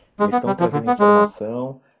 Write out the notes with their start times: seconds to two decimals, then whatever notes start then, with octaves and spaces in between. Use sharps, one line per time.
0.20 G#3
0.32 B3
0.47 G3
0.60 F3
0.73 D3
0.87 B3
0.99 G#3